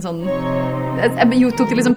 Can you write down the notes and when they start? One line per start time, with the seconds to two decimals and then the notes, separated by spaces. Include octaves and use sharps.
0.23 C3 F3 C4 D#4 C#5
1.51 D#3 F#3 A3 A#4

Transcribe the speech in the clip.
sånn jeg, jeg jo tok liksom